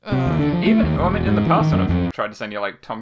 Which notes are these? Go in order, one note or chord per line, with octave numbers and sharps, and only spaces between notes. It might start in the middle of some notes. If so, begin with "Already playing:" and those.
C3
D#2
D3
F3
A3
D#2
E1
G#2
E3
D#3
F#2
F2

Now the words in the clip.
Uh. Even well, I mean, in the past when I've tried to send you like Tom